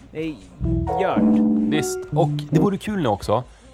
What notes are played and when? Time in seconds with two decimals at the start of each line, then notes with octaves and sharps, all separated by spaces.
0.61 B1 E2 E4
0.87 A4 B4 C#5 F5 F#5 A#5
1.15 G3 A3 D4 D#4 A4 B4
1.74 F#4 F6
2.12 D3
2.52 D#3 C4 D#4 F#4 A#4